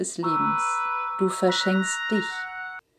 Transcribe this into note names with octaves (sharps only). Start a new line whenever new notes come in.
B4 A#5 C#6 E6
A#5 F#6 B6
F#5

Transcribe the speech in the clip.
des Lebens, du verschenkst dich.